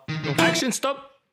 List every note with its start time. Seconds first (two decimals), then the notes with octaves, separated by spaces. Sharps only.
0.09 D#3
0.24 D#3
0.38 F3 E4